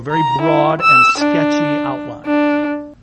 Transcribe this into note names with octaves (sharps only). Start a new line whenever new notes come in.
A#5
E4
E6
D4
D4